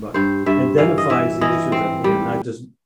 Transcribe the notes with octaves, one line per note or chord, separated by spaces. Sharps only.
G2 C5
G2 E5
E3 F5
D#5
E3 E5
E3 D#5
C4
G3